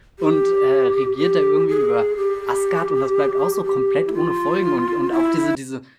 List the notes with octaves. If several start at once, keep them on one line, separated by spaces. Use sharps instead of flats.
G4
G4
G#4
G4
G4
E4
F4
E4